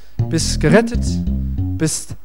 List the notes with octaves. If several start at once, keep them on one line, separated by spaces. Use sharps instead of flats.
A#2
E1
A#3
C2
F2
C2
F#2